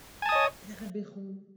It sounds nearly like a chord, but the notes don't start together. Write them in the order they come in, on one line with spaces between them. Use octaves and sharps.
G#5 A5 D#6 D#5 C#5